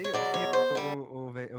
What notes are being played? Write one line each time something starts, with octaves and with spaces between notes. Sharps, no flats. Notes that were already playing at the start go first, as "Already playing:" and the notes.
C#5
E2 B2 F#3 D5
C#5
C5
D3 G3